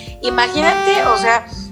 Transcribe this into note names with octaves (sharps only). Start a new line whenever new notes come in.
F#4
G4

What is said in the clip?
imagínate, o sea,